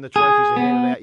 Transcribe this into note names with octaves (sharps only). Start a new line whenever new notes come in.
G#4
B3